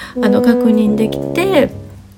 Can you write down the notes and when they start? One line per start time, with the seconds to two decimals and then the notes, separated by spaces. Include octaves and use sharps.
0.16 B3
0.85 C#2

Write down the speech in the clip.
あの確認できて